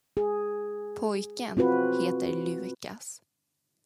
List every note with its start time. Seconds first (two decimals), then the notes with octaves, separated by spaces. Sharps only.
0.17 G#4
1.57 C4 F4 F#4 B4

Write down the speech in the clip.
Pojken heter Lukas.